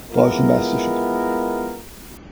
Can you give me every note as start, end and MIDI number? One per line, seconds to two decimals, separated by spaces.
0.11 1.80 56
0.11 1.80 59
0.11 1.80 64
0.11 1.80 65
0.11 1.80 70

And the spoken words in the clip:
باهاشون بسته شده